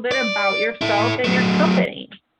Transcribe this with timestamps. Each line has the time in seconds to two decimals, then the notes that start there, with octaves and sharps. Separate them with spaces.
0.11 D5
0.81 E4 A4
1.25 F#3 A3